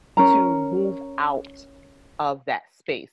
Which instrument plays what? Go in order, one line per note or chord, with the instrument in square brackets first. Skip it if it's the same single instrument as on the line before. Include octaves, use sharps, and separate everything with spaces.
[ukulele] C#4 A#4 A#5